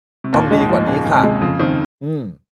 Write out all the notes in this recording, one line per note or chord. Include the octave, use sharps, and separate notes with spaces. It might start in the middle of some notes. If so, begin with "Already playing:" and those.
C3
D#2 A#2
G#3
G#2
F3
A#2 C#3
D#2
C3
G#3
F2 C#3
D#3 C4